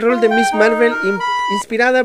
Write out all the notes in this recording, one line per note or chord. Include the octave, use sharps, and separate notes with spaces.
F4
G5
D#4
A#4
B5